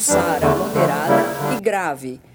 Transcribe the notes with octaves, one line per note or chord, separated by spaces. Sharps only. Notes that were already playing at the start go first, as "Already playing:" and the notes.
F2 E3 G3 D4
E2 D3 A3
D3 F3 A3
C#3 G3 A#3 E4
D3 G3 D4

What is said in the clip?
SARA moderada e grave,